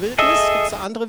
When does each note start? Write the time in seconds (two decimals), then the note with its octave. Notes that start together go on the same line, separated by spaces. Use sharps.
0.18 G#4 A4 D#5 E5